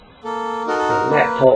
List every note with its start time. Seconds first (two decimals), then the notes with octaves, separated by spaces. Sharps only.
0.24 A#3 A4
0.67 D#4 F#4 A4 A#4
0.78 A4
0.89 A#4
1.10 A#3 B4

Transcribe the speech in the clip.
และโท